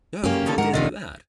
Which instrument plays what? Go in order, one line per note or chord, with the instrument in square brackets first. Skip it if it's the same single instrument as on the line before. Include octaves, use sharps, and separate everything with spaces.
[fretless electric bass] F#2 [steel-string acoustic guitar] A#3 C#4 G4
[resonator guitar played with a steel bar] C#3 E3 A4
[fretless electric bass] G#2 G#3 [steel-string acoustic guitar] A#4 [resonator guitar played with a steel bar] F#5
[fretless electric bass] F1 A#1 [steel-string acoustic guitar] C3 D#3 F4 [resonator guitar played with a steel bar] B4 D5 D#5